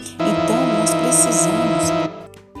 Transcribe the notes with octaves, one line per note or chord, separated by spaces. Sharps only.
E3 F3 D#4 E4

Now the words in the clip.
Então, nós precisamos